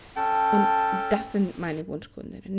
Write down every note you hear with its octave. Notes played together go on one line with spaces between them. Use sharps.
C#4 A4 G5 A5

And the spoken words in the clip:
Und das sind meine Wunschkundinnen.